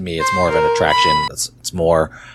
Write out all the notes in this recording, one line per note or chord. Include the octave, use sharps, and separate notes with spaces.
C5
A#4
B5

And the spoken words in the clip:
me. It's more of an attraction. It's, it's more